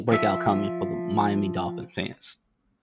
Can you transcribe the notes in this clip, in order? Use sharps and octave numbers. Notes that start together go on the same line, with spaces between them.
F3 E5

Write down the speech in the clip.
breakout coming for the Miami Dolphins fans.